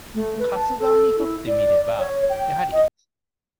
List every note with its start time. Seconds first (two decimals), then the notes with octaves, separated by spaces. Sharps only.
0.14 A3
0.39 B4
0.55 A5
0.79 A4
1.19 E4
1.47 D5
1.99 C#5
2.30 G5
2.73 D#5